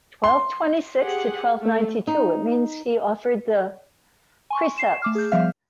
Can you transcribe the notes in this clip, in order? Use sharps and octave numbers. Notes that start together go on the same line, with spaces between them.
C6
G4 G#4 F#5
A3
D#4
G#5 C6 C#6
C7 E7
A3 D6 F6
G#4 G6
F3 G3 B3 E5 F5 F6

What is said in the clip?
1226 to 1292. It means he offered the precepts